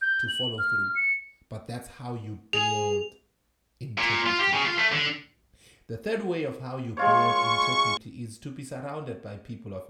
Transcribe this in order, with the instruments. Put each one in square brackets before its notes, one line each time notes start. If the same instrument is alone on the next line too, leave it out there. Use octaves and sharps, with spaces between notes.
[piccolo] G6
F#7
F6
C#7
[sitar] G#4 [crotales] F7
[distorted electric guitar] A#2
F4
G4
C#3
F4
A3
D3
[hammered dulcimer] G#3 F4 C#5 [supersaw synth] C#6